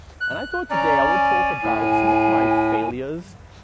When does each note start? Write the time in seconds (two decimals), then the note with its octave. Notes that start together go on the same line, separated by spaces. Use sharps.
0.21 F#6
0.70 C#4 D5 A#5
1.10 G#5
1.63 A2